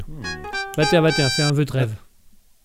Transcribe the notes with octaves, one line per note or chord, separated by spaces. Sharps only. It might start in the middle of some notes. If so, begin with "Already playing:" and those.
F#4 G#5
G#4
G4 G5
G#4 G5
G5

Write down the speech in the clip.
Hmm. 21h21, fais un vœu de rêve.